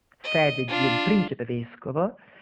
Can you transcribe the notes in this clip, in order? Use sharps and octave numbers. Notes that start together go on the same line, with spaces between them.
D#5
D4 F4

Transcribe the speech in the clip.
sede di un principe vescovo,